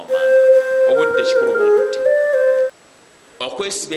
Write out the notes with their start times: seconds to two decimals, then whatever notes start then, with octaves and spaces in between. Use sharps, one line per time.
0.10 C5
0.53 C5
0.94 A#4
1.15 C5
1.36 A#4
1.57 G#4
1.78 C5
2.06 D5
2.34 C5